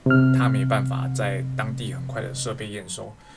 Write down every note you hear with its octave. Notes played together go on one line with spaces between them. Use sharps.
C3 F6